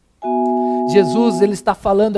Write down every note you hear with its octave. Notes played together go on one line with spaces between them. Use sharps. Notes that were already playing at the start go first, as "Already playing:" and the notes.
B3 F#4 E5 G#5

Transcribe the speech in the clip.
Jesus, ele está falando